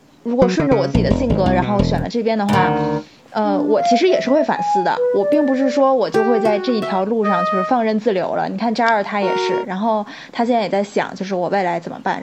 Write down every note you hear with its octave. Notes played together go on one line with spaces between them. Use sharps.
F#3
D3
C#3
A#1
E1
G#1
C2
B2
E1
D2 D#3
D4
F5
E5
G#5
B4
D5
G4
F#4
E5
D#5
F#4 A#4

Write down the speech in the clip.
如果顺着我自己的性格，然后选了这边的话。呃，我其实也是会反思的。我并不是说我就会在这一条路上就是放任自流了。你看扎尔他也是，然后他现在也在想，就是我未来怎么办？